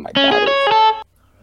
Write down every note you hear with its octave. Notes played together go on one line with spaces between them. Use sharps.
C#4
G#4
C#5
G#4
A4